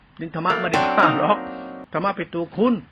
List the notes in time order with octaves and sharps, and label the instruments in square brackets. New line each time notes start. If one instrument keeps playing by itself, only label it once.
[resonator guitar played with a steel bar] F#3 A3 A#3
[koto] F#3 C4 D4 [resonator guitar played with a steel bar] D5
[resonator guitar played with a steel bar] A#3 D#4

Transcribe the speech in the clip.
นี่ธรรมะไม่ได้บ้าหรอกธรรมะเป็นตัวคุณ